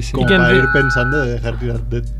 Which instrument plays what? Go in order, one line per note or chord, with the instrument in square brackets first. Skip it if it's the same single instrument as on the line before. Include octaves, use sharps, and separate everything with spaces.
[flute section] G#5 E6 F#6 G6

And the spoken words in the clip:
sí. Como en para ir pensando de dejar tirar de,